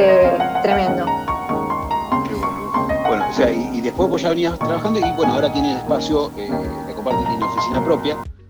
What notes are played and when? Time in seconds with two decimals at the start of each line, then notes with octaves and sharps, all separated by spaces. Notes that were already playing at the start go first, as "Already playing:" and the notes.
Already playing: C#2 C#3 F3 C4 A#4 C5 C#5
0.08 D#5
0.24 C#2 C#3 F3 C4 F5
0.40 F#5
0.55 F#5
0.71 F#5
0.87 D#2 D#3 G#3 C#4 F#5
1.07 A#5
1.28 C#6
1.49 D#2 D#3 G#3 C#4 C#6
1.70 C6
1.91 A#5
2.11 D#2 C#3 G#3 C4 C6
2.43 C#6
2.74 D#2 C#3 G#3 C4 C6
2.89 D#5
3.05 F#5
3.20 G#5
3.36 C2 C3 D#3 G#3 C#4
3.99 C2 C3 D#3 G#3 C#4
4.61 A#1 G#2 D#3 C#6
5.02 F#5
5.23 A#1 G#2 D#3 G#5
5.85 D#2 D#3 A#3 C#4
6.48 D#2 D#3 A#3 C#4
7.10 C2 A#2 F#3 A#3 A#5
7.26 A#5
7.42 C6
7.58 C6
7.73 C2 A#2 F#3 A#3